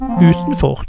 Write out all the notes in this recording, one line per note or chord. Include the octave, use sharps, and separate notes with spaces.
C4
A#3
F3